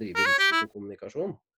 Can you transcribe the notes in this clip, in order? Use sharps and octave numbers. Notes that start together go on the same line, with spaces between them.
A#4
C#5
G4
E4